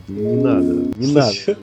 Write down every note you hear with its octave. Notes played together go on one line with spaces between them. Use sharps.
G#4
D#5
C#4
B3
F4